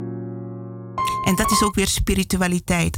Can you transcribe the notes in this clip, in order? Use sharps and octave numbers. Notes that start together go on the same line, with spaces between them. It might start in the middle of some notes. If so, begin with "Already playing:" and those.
Already playing: A#2 F#3 C#4
C6
C#6
C6